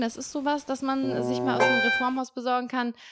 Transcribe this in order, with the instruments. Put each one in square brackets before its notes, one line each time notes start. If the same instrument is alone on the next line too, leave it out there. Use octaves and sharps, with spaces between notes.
[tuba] B2
[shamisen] C5 A5 A#5 [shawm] G5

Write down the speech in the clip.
Das ist sowas, dass man sich mal aus dem Reformhaus besorgen kann.